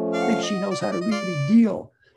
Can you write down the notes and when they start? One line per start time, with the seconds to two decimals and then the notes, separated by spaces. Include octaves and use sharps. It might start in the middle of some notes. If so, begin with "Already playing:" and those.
Already playing: F3 A3 C#4
0.13 D5 F5
0.42 D#5
0.71 D5
0.81 D#5
0.91 D5
1.01 D#5
1.11 F4 D5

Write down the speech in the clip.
think she knows how to really deal